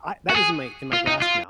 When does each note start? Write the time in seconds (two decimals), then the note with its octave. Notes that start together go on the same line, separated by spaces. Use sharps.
0.30 F#4
0.35 G#4
0.93 F4
1.07 D#4
1.22 F4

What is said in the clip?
I, that is in my in my grasp now.